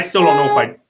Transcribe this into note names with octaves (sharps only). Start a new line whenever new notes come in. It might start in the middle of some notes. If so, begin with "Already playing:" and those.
G#4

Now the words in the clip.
still don't know if I